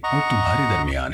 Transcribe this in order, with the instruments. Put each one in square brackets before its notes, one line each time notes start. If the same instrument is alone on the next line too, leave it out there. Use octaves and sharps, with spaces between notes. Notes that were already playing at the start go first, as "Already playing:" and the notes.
[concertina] D#5 F#5 A#5 C#6